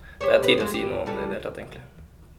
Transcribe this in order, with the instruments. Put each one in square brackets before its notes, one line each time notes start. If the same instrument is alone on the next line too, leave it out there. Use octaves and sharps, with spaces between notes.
[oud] G4 C5 C#5
B3 G4 B4
F2 G#3 C4
E3 G4
E3 G3 A4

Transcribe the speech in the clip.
det er tidlig å si noe om det i det hele tatt, egentlig.